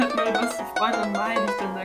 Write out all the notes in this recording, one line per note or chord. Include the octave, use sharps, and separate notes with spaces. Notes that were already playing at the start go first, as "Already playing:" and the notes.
C#5
D5
D#5
E3 A3 E5
F#5
F5
E5
C#3 F#3
F#5
C3 E3 F5
E5
F5
C3 F3
C#5
B4
C#3 F3 A#3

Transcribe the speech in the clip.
hat meine beste Freundin Mai, die ich dann da